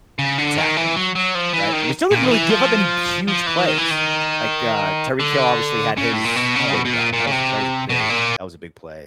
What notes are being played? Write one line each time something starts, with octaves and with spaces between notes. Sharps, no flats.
C#3
D3
D#3
E3
F#3
F#3
F3
E3
D#3
A#2
D#3
E3
F3
F3
E3
D#3
E3
D#3
D3
C#3
A2
A#2
B2
C#3
B2
B2
A#2
A#2
C#3
C3
B2
A2
A#2